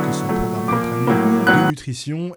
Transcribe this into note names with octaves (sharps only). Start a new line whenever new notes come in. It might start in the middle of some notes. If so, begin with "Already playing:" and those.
Already playing: D3 F#3 B3 E4 C#6
A#2 F#3 A3
A#2 F3 A#3 D6
A2 F#3 A#3
A2 F#3 B3 F#6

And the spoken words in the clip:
que ce soit programme d'entraînement ou de nutrition.